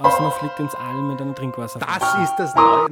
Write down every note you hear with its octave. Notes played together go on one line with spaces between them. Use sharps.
C5 F5 B5 C6
G5 C#6 F6
E4 A#4 A#5 C6 D6 D#6